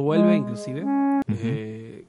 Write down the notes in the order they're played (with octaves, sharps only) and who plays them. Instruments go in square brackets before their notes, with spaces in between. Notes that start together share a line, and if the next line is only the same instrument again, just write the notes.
[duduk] G#3
C#4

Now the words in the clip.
vuelve, inclusive, eh,